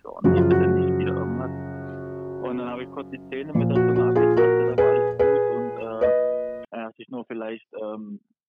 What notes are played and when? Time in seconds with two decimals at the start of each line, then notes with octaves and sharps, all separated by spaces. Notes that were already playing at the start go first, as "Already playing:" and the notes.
0.24 F#2 C#3 F3 F#4
0.37 F4
0.51 F#4
3.55 A#2 F3
3.75 F#4
3.96 F#4
4.15 F4 G#4
4.36 F#4 A#4
4.78 G#4 B4
5.19 G#4 B4
6.01 B4 D#5